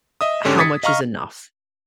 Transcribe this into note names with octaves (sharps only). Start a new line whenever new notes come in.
D#5 E5 D#6
G#2 D3 C#4 G4
D#6 G#6 A6 B6 C#7
D#5 F5 A#5 C#6 F6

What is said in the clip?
how much is enough